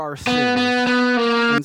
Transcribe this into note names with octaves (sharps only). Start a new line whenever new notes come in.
B3
B3
B3
A#3